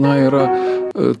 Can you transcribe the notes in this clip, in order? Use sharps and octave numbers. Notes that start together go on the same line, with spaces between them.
A#4
C4
F#4
D#5